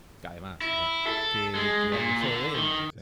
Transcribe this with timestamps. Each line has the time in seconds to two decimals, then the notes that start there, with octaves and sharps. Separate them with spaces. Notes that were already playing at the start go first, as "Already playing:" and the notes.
0.62 E4
1.07 A4
1.55 G#3
1.93 A#2
2.22 D3
2.55 D#3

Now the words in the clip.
Además, sí. que, que abusó de él. Sí.